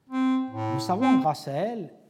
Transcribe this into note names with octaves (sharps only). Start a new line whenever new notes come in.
C4
A2
C4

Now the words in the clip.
Nous savons grâce à elle